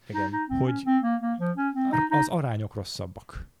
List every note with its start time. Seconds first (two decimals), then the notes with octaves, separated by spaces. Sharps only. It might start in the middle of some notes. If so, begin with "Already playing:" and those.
0.14 D#4
0.32 D#4
0.49 C4
0.67 C#4
0.86 C4
1.03 A#3
1.21 A#3
1.39 F3
1.57 C#4
1.75 C4
1.92 D#4
2.11 D#4